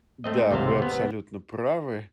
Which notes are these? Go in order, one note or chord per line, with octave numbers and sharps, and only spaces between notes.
A3 C4 D#5
G#1 C#2 C3 C4 C5 F5
B3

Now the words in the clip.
Да, вы абсолютно правы.